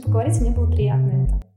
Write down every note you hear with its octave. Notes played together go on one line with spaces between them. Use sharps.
G#2
A2
G1
E2
C3
C3
C3
G1